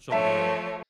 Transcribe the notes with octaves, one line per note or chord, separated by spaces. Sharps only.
F3 A3 C#5 E5 A5